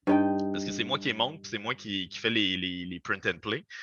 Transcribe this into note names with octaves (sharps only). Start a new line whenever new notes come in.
G2 D#4 G5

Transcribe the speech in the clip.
parce que c'est moi qui monte, c'est moi qui, fais les, print and play,